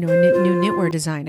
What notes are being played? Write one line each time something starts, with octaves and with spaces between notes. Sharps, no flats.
C5
F4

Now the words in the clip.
know, a new knitwear design